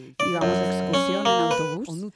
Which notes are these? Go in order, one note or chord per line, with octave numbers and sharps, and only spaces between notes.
D5
F#2
C#4
A#3
B4